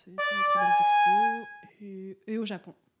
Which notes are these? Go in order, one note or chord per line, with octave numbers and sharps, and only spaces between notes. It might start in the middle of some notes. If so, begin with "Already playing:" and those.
D5
G#5